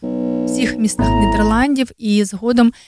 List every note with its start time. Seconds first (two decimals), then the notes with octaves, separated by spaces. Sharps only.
0.03 B1
0.99 G#1 A2 B3 A#5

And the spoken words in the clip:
всіх містах Нідерландів, і згодом